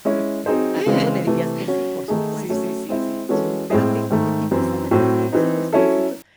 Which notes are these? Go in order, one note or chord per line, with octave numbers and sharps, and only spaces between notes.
G#3 C#4 E4
F#3 C4 D#4 G#4 C5
C#3 E3 G#3 C4
C3 E3 A3
F#3 C#4 F#4
D#3 A3 D#4 G#4
F#3 A3 C#4
G#3 C4 E4
E3 G#3 C#4 F#4 A4
A2 G#3 C4 E4 G#4
G#2 D#3 A3
F#2 E3 C4
A2 F#3 C4
E3 C4 D#4
F#3 C#4 E4 A4